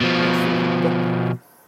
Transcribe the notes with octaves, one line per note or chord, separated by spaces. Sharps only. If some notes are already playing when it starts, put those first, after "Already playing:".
B2 F3